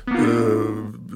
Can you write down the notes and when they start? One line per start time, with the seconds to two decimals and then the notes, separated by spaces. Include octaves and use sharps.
0.07 B3
0.11 A#3
0.15 F4
0.18 D#4
0.22 D4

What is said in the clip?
uh,